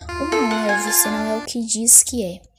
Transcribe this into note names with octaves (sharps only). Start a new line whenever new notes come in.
F4
A4
F#5
G#5
A5
D4